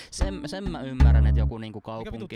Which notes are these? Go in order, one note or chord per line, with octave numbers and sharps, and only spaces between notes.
D4
B3
C#2